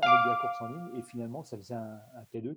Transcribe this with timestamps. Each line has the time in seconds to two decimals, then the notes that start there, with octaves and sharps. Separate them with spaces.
0.03 F5 D6